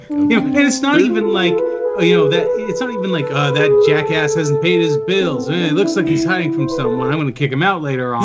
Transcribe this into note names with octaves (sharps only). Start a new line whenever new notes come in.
D4
C4
C4
F4
A4
F4
A4
B4
G#4
G#4
B4
A4
B4
B4
A4
C5
B4
G#4
A4
A4
C4
B3
C4
D4
E4
E4
C5
B4
A4
A4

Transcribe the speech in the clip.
Okay. You know, and it's not even like uh, you know that it's not even like uh, that jackass hasn't paid his bills. Eh, it looks like he's hiding from someone. I'm going to kick him out later on.